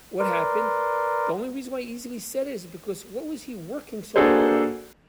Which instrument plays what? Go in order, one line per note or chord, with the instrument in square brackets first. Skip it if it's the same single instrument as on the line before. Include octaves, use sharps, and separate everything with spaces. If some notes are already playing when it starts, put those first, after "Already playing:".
[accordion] A#4 B4 D5 C6
[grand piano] A#3 D4 F#4 G#4 A4 C5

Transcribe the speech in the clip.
what happened? The only reason why he easily said it is because what was he working so hard on?